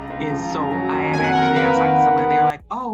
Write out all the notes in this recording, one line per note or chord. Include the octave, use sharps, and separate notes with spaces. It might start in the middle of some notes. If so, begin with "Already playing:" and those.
Already playing: C#2 A#5
C#2
F3
F#2
F#3
D#2
F2 G#5
F#5
F2 A#4
A#4
A#3 B4
D#3
D#3
B3